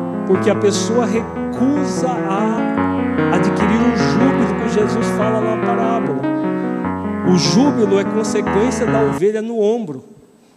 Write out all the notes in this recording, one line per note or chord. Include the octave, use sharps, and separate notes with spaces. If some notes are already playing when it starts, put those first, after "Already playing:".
Already playing: A2 F3 C4
G#3
A2
A2
F#3
B3
E2
B3
B2
F#3
E3
E3
A3
C#4
F#2
B3
D#3
F#3
E2
A#3
C#3
F#3
E2
A#3
B2
F#3
B2
F4
G3
C4
C#3
D#4
F#3
B3
F#2
G#3
C#3
F3
B2
D4
G#3
B3
E2
A3
C#3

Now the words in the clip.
Porque a pessoa recusa a adquirir o júbilo que Jesus fala na parábola. O júbilo é consequência da ovelha no ombro.